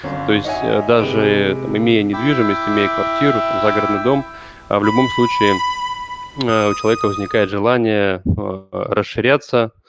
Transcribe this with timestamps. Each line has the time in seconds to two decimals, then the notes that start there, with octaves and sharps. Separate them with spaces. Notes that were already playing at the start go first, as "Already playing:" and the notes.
0.04 G1 F#2
0.45 D#4 C#5 E5 F#5 G#5
0.99 C3 G#3 G4 B4 D7
2.13 E4 E5 G5 D6 E6
4.83 B5
6.48 D#6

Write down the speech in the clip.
То есть э, даже там, имея недвижимость, имея квартиру, там, загородный дом, а в любом случае у человека возникает желание э, расширяться,